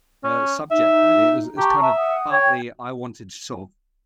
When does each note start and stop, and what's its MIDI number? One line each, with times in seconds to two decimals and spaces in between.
0.24 0.55 61
0.71 1.56 63
0.71 1.38 76
1.58 1.75 67
1.58 1.92 81
1.58 1.92 82
1.58 1.92 85
1.82 2.16 76
1.96 2.31 78
1.96 2.31 87
2.31 2.51 73
2.31 2.57 79
2.31 2.57 92